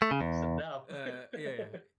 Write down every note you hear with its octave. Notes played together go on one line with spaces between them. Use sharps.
A3
C#3
E2